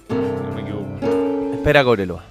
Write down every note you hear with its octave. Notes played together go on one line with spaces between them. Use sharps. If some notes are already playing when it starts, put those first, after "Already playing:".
E2 G2 C3 A4 A#4
C#4 A4 A#4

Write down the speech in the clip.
Si no me equivoco. Espera Cobreloa.